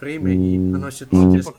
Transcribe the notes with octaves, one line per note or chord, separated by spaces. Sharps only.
F#2
F#2